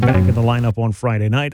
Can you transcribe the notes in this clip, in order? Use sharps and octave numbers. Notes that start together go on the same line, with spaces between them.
B2
C3
F#2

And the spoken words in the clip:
back in the lineup on Friday night.